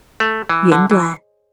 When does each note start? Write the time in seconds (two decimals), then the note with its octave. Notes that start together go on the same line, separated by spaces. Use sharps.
0.20 A3
0.49 E3
0.72 D3
0.91 E3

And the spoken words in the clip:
云端，